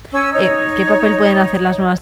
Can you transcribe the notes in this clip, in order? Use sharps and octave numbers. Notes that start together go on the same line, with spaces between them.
C#4 E6
D#4 C#5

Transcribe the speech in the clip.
Eh, ¿Qué papel pueden hacer las nuevas